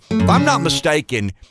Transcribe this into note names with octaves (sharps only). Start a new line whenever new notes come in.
A3
F#2
F3
C#3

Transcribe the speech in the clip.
If I'm not mistaken,